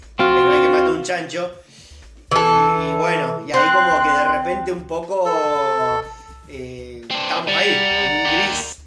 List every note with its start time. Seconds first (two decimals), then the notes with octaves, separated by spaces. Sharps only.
0.19 C4 F4 F#4
2.31 E3 A4
3.54 C4 C6 F#6
5.25 A4
7.11 C4 D4
7.48 G3 D5 F#5 A#5
8.25 A#3 G4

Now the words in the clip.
Pero hay que matar un chancho. Y, y bueno, y ahí como que de repente un poco eh, estamos ahí, en un gris.